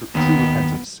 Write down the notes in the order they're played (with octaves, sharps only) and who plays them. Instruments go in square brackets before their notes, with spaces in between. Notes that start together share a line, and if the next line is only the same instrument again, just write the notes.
[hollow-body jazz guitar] D#2 D#3 [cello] B3